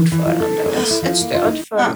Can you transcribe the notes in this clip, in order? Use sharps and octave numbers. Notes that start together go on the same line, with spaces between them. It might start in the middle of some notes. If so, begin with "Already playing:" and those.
E3
F3
A4
G#4
A3
E4
F3
A#3
F4
D#4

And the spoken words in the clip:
ordförande och ett, ett stöd för Ja.